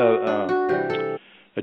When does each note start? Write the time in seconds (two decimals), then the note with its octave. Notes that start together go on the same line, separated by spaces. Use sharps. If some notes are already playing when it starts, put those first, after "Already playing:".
Already playing: F#4 A4
0.27 D4
0.49 F#4
0.69 C3 E3 G3 G4
0.90 A4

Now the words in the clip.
uh, a